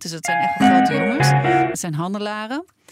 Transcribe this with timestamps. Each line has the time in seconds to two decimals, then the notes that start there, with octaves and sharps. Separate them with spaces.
0.25 F5 G#5
0.60 G#3 C4 D#5 F#5
0.91 A#4 C#5
1.20 C#3 F#4 C5 F#5 G#5
1.44 E4 F4 A#4 F#5